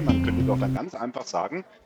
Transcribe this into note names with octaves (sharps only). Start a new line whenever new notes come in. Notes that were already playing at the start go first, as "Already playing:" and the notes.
Already playing: D3
F2 C4
F2
C3
C3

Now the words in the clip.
Man könnte doch dann ganz einfach sagen,